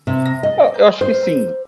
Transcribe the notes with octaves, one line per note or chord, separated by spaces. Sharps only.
C3
D#5
C5